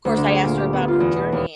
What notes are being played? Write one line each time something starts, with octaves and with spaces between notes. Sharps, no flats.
D2
D3
G#4
A#2
G4
B3
F4
E2
B2
D#2